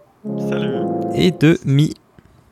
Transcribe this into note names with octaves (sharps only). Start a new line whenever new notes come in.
C#3 F3 G#3
A2 E3 G3 C4 F4